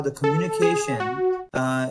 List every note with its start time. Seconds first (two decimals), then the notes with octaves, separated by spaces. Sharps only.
0.24 A4
0.62 G#4
1.00 F#4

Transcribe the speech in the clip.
the communication uh,